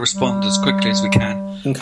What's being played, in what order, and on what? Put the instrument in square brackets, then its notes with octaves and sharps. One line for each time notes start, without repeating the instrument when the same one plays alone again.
[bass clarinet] G3